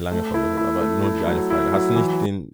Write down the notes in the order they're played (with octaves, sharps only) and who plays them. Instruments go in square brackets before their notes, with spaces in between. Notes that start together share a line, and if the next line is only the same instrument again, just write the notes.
[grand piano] A3
E4
E4
A3
E4
F#3
E4
F#3
E3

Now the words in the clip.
lange Folge, aber nur die eine Frage. Hast du nicht den,